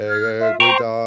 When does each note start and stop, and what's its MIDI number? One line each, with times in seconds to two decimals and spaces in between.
0.09 0.29 89
0.09 0.29 92
0.39 0.55 65
0.39 0.55 76
0.60 0.78 72
0.60 0.78 79
0.60 0.78 82
0.60 0.78 85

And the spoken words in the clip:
kui ta,